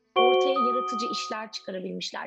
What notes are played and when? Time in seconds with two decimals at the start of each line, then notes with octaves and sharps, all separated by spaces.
0.16 F#4 C5 F#5 C#6 D7 G7
0.56 D#6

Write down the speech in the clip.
ortaya yaratıcı işler çıkarabilmişler.